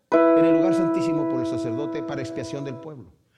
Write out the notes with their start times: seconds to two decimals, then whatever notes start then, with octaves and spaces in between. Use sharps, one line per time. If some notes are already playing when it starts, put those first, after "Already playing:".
0.12 E4 B4